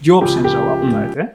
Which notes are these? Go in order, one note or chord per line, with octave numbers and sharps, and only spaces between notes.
C#2 C#3 F3 G4
G4